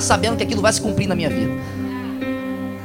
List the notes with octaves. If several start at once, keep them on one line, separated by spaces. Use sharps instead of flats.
F2 C4
C3 C#4
F2
C3
F2 D4
C3 G#3
F2 F#3
C3
G2